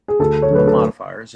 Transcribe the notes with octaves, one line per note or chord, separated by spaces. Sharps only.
G#4
D2 A4
C#5
D3 F#3 A3 B4
A4